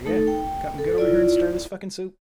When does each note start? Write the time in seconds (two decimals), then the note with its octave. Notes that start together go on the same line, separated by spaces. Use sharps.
0.06 A3 D#4 A4
0.27 G5
0.78 A4
0.98 E4 F4 D5